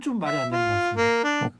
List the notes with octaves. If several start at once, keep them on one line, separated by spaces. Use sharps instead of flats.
E5
F4
A#3
D4